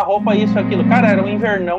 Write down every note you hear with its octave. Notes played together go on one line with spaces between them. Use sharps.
A#2 F#3 G#3 C4